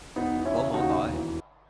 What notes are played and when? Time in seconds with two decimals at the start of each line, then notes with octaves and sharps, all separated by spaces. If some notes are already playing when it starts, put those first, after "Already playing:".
0.16 E1 B3 D#4
0.35 E3
0.45 C#4 E4
0.55 C#3
0.74 D#2 D#4 F#4
0.94 E1
1.12 E3